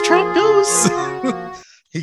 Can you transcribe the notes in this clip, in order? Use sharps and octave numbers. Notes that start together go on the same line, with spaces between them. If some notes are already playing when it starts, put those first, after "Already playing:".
Already playing: F4 G#4
F3 A#3
C#3
F3 A#3 C#5
B4
A#4
G#4
C#3 F#4
F3 A#3